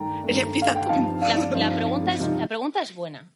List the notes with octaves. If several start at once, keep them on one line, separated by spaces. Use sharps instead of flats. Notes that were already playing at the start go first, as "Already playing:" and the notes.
Already playing: G2 D#3 A3 D4 G5 A#5
G2 D#3 A3 D4
F5
G5
G2 F3 C4 D#4 F5 A5
D5 F5
G2 F3 C4 D#4
C3 F3 C4 D#4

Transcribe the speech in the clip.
Elia, empieza tú. La, la pregunta, es, la pregunta es buena.